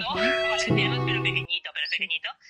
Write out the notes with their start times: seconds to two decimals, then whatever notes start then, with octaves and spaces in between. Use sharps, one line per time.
0.15 F#4 E5
0.70 C3 E3 F#4 G4